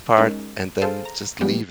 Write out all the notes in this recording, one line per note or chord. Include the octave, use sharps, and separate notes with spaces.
G#3 C#4 D#4 A#4
G#4 A4 C5 F5 A5
A#5
F3 G3 G#3 B3 G4